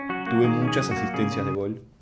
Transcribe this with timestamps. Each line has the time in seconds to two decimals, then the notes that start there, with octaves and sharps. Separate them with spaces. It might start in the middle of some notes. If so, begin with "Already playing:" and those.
Already playing: C#4
0.09 F#3 F#4
0.27 A#3 F#4
0.44 D#3 G#4
0.62 C#4
0.68 G#4
0.79 F#3
0.91 F#4
0.96 A#3
1.14 C#3 G#4
1.32 C#3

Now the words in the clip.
tuve muchas asistencias de gol